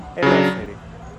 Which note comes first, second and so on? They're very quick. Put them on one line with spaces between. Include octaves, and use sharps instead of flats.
C#3 F#3 D4